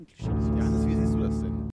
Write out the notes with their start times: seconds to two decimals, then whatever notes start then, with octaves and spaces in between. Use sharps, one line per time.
0.20 A1 D2